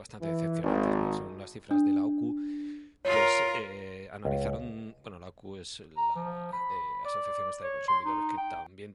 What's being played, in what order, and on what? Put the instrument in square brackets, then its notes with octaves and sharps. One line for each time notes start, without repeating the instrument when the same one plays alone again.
[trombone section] E3
G#1
[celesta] D4
[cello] F4 A#4 [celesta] C#5
[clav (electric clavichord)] C#2
[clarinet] A#5
F3
B5
D5
C#5
C6
D#4
G5